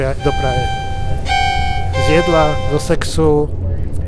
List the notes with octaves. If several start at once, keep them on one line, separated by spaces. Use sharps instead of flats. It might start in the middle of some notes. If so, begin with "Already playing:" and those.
G5
F#5 G5
C5 G5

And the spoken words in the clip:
dopraje. Z jedla, zo sexu,